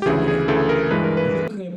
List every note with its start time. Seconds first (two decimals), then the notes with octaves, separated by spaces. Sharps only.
0.02 G4
0.06 D2 C#3 E3 G#4
0.28 G#4
0.48 D2 C#3 E3 A4
0.69 A#4
0.91 G2 E3 G#3 B4
1.04 A#4
1.17 B4